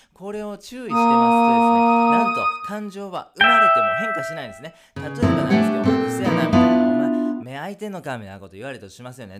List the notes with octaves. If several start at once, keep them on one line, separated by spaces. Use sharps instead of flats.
A#3 D#6
E5 G5
C#3
A#2 D3 F3 C4 E4
A3 D4 G4 C#5 F#5 G#5
A#2 C4 A4
E3 F3 A#3 D#4 E4
B3 D4 E4 F4 F5